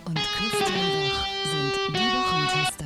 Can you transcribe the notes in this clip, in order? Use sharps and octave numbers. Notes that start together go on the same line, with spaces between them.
G#4
G#4
G4
F#4
G4
F#4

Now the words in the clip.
und Christian Rach sind die Wochentester.